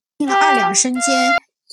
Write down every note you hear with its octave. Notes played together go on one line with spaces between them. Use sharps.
G4
F5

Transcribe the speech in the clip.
订了二两生煎，